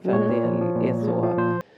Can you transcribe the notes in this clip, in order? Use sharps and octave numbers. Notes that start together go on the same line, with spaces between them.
A#2 C#5
A#2
F3
F3
A#2
A#2
F3
F3
A#2 C5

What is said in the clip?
För Mm. att det är, så